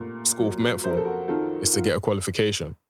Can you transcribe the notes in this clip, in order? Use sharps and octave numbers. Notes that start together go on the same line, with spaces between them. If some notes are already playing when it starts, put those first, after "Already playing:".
Already playing: A#2 A3
F#3
F2 C5
A#4
A4
F#4 A#4
D#3 F4 A4
F4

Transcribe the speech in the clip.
school meant for? It's to get a qualification.